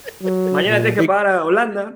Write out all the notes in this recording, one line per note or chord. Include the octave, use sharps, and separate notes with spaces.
F#3
A#2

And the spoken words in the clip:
Mañana tienes que pagar a Holanda.